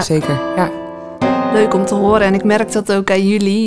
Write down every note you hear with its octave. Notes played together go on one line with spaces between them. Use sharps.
F2 E4 D5
E2 F#3 C4 A#4 C5 D#5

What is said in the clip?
zeker. Ja. Leuk om te horen. En ik merk dat ook aan jullie.